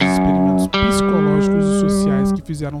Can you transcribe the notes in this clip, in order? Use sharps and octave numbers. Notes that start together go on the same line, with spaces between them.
F#2
G3